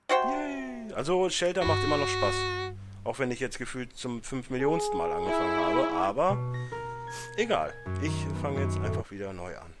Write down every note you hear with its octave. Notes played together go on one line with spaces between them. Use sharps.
C3 F#4 C5 G5
G1 G2 F#4
G#4
E4
B2
A#6
A#4
G#6
G#5
G#6
F#2
D#3
B3
F#2
A2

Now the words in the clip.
Yay! Also Shelter macht immer noch Spaß. Auch wenn ich jetzt gefühlt zum fünf Millionsten Mal angefangen habe, aber egal. Ich fange jetzt einfach wieder neu an.